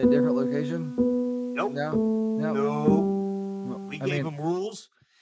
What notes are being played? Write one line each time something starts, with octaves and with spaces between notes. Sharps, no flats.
B3
B3
A3
G3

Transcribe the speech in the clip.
a different location. Nope. No, no, Nope. Well, We I gave mean, them rules.